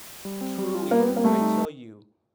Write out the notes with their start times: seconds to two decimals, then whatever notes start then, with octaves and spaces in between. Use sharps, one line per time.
0.25 G3
0.41 C4
0.58 G3
0.75 F4
0.91 G3 A#3
1.00 B3
1.08 C4
1.16 A#3
1.24 G3 A3
1.41 D#4